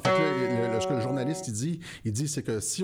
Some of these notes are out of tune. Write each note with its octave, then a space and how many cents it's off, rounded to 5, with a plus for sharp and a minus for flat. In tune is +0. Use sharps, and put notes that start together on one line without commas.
F#3 +20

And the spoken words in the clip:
Fait que là, le, ce que le journaliste il dit, il dit, c'est que si